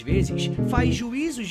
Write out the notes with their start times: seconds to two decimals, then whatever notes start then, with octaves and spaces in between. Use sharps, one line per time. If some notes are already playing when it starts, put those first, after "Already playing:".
0.08 C2 F2 A#2 C#3
0.30 C#3 F3
0.58 B2 D3 G#3
0.77 E2 C3 D#3 E3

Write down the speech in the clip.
vezes faz juízos